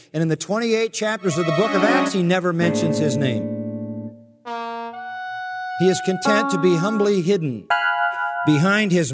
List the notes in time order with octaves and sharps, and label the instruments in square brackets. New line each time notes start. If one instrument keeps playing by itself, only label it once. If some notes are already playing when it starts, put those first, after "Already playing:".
[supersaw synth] D#5 E5 C#6
F#3 G#3 C#4 D4 F#4 D#5
[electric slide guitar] A2 A3 A#3 D4 G#4 C5
[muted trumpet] A#3
F#5
[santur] C#4
[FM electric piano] F5 G#5 B5 F6 F#6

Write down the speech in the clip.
And in the 28 chapters of the book of Acts, he never mentions his name. He is content to be humbly hidden behind his